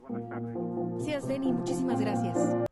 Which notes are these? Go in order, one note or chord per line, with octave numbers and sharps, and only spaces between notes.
A#2 A#3
A#2
F3
F3
C3
C3
F3
F3
A#2 C4
A#2
F3 D4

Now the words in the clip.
buenas tardes. Gracias, Denny. Muchísimas gracias.